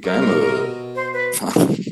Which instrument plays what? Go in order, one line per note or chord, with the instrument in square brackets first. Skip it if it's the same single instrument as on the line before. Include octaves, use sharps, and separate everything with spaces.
[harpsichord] F#2 [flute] A#4
[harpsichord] G2
G#2
A2
A#2
B2
C3
B2
[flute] C5
B4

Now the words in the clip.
quand même. euh, Enfin,